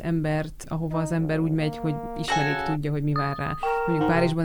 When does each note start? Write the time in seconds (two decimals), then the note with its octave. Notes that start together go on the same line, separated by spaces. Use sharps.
0.91 D#4
1.19 D2
1.58 A#3
2.28 C#3 F#4 A4 G#5
3.16 D#6
3.63 A#4 G5
4.00 G#2
4.13 C3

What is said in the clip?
embert, ahova az ember úgy megy, hogy ismerik, tudja, hogy mi vár rá. Mondjuk Párizsban